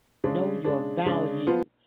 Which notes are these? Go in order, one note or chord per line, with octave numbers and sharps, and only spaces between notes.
C#3 G#3 D4
C#3 G#3 D4
C#3 G#3 D4
F3 B3 F4